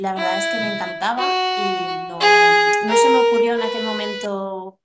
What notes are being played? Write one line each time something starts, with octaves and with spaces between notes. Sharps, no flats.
E4
F#4
G#4
A#4
B4